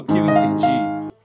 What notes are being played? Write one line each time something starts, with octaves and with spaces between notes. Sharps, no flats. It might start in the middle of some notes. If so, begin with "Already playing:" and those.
G#2 D#3 G#3
D#5
F5
F5